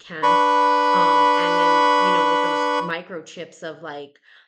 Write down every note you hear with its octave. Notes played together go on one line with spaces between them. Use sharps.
D4 B4 B5 C#6